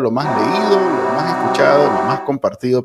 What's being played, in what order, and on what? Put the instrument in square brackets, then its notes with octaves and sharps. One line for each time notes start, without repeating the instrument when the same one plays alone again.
[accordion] C3 F#3 G3 D#4 E4 F#4